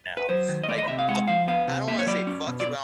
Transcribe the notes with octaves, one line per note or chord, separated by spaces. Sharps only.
B4
F#3 C5
D#3
D#5
A3 D5
D#5
C3 E5
F5
G#3 F#5
F3 F5
B3 F5
C3
A#3 E5
C#5
F#3 D5
C#4
B2
D5